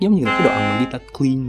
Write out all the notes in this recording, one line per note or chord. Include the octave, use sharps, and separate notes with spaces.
G#3 C4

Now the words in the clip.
giống như là cái đoạn mà guitar clean